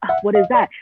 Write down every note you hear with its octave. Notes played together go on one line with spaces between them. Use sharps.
E5 F#5
D#5 F5
D5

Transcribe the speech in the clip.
Oh, what is that?